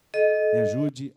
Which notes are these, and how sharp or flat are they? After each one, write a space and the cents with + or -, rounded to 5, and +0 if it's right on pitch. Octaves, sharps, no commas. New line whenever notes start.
A4 -35 D#5 +0